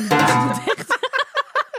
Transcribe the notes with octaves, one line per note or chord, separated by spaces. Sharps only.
D3
G#2
B2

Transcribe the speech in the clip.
Die doos dicht.